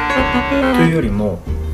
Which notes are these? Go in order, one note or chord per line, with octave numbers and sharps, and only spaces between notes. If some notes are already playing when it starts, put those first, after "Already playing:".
Already playing: D3
C4
B3
C#4
C#3 C4
C3 B3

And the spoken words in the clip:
というよりも